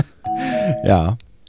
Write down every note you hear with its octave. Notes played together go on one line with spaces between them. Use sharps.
D#3 A3 E4 F#5
D#5